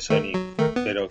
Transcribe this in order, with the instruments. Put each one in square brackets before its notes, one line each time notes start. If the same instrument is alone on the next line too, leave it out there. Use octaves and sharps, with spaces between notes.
[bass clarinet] D#3 [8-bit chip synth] A3
[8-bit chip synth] F#3
[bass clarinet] D#3 [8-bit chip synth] A3
[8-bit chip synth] B3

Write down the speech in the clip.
Sonic. Pero